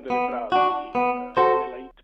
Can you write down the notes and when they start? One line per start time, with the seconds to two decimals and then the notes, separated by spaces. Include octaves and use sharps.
0.10 B3
0.52 D4 F#4
0.95 B3
1.37 F#4 A4 C5